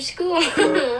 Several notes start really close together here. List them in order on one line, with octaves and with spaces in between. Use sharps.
D#4 G#4 C#5